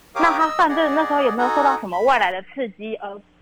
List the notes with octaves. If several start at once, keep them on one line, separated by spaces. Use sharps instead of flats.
G4 A#4 C#5 F5 D6 D#6
D#5 E6
G#4 D5 D#5 F#5
D#4 F#4 A4 F#5 G#5 A#5
B5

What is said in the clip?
那他犯罪的那时候有没有受到什么外来的刺激，而